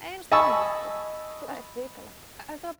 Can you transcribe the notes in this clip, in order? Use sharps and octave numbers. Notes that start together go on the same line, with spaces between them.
D#5 G#5 A5 B5 C#6 E6